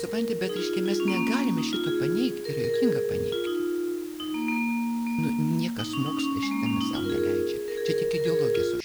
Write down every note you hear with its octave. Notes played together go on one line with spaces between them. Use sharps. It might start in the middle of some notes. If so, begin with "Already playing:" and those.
Already playing: A#4
G#4
D#4
F4
F4
C#4
A#3
C#4
D#4
F4
G#4
A#4
A#4
G#4
F4
D#4
D#4
A#3
A#3
A#3
D#4
C#4
D#4
C#4
G#3
A#3
C#4
D#4
F4
A#4
G#4
A#4
G#4
A#4
A#4
G#4
G#4
F4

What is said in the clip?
suprantate, bet reiškia mes negalime šito paneigti, yra jokinga paneigti. Nu, niekas mokslė šitame savo neleidžia. Čia tik ideologija savo